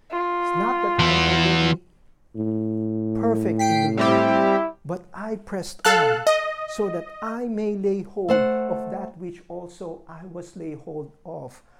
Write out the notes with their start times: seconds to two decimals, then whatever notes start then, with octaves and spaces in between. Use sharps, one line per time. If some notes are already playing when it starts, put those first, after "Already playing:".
0.12 F4
0.99 E3 B3
2.35 A2
3.59 G5 B6 C7 D7
3.97 G3 C4 E4 G4
5.85 A4 F5 A5 F#6
6.27 D#5
8.28 A3 C5 F#5